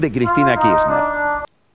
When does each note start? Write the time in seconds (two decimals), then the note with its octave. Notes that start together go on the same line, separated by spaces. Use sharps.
0.25 F4
0.56 D#4
0.88 D4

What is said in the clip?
de Cristina Kirchner.